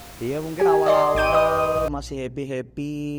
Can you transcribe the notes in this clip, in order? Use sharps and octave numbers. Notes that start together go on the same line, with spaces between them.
G4 G#5
D5 D#5 C6
G#1 D6 G6 D#7
B4 D#5 D#6